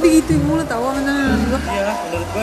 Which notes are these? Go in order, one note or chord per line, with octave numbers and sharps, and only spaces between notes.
C5 D#6
E2 D3 E3
D5
D2 G#3 A3 C#4
F5 A#5 B5